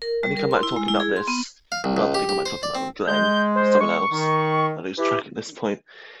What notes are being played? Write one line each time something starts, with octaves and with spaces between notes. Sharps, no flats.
A#4
G3
A#4
C6
E4
G#3
E4
G#4
C6
B3
F5
C2
C#2
G4
G4
C5
D5
C4
G#3 G6
C5
C#6
D#3
E3 G4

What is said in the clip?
I think I might talk about this another thing I might talk about with Glenn or someone else. I lose track at this point.